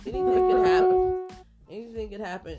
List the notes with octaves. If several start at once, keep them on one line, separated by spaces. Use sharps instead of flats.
F#4